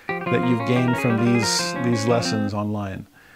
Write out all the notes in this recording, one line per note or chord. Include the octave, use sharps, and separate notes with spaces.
F3 G4
G4
F3 F4
A#3
C#4
E3 G4
A#4
C#4 G#4
G3 G4
F4
G3 G4
G#4
F3 A#4
F3 C5
C#4
C#4
F3
C4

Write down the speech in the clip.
that you've gained from these, these lessons online